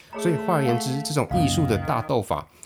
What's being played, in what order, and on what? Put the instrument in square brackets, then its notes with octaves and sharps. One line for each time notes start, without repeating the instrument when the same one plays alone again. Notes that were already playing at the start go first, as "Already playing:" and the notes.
[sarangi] A3 [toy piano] G#4 C#5 A#5
[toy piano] F5 F#5 C#6
[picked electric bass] C#2 F#2 A#2 [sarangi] D#3 [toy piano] F5